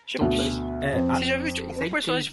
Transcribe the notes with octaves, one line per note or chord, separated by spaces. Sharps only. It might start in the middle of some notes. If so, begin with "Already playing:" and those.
D2 B2
F2 C4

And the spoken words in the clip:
Tipo, Não tem. é, a- Você já viu, tipo, é um personagem incrível.